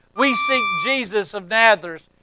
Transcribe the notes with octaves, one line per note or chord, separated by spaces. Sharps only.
D6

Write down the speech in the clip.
We seek Jesus of Nazareth.